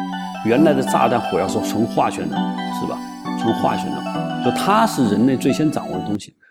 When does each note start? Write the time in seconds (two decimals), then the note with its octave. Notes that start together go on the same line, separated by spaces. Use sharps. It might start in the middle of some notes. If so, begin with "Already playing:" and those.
Already playing: F#3 C#4 G5 B5
0.13 F#5 A5
0.35 E5 G5
0.57 G3 C#4 E5
0.72 F#5
0.87 F#5 A5
1.01 E5 G5
1.24 E5 G5
1.46 G3 B3 D4
2.32 G5
2.36 F#3 B3 D4 F#5 A5
2.58 G5 B5
3.25 F#3 B3 D4 A5 C#6
3.41 G5
3.48 F#5 A5
3.70 F#5
3.92 F#5
4.06 E5
4.14 E3 B3 D4 F#5
4.30 F#5
4.44 E5 G5
4.59 F#5
5.04 F#3 A3 C#4
5.49 E5
5.93 E3 A3 D4 F#5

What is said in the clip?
原来的炸弹火药是纯化学能，是吧？纯化学能，就它是人类最先掌握的东西，